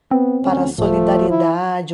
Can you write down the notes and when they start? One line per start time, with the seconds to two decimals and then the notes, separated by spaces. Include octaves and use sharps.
0.11 B3 C4
0.44 D2 C#4
0.79 D1 F3 A3
1.30 E4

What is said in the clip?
para a solidariedade,